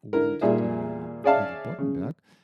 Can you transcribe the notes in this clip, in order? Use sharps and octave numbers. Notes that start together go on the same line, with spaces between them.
D3 E4 A#4
A#2 G3 F4 G#4 E5
G#4 C#5 D5 E5 F5 A5
C#3